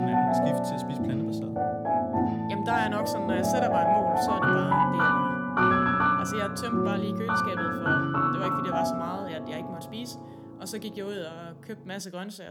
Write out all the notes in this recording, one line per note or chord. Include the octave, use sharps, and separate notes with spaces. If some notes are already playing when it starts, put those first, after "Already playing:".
Already playing: B2 F#3 F#5 A5
F#5 A5
E5 G#5
D5
A2 E3
D5 F#5
E5 G#5
A2 E3 F#5 A5
F#5 A5
D5
A2 F#3 D5
E5 G#5
D5 F#5
E5 G#5
E5 G#5
E5 G#5
F#5 A5
A5 C#6
C#3 F#3 D6 F#6
G#5 B5
D6 F#6
B2 F#3 D6 F#6
E6 G#6
E6 G#6
D6 F#6
A2 F#3
D6 F#6
E6 G#6
C#3 E3 D6 F#6
C#6 E6
C#6 E6
E5 G#5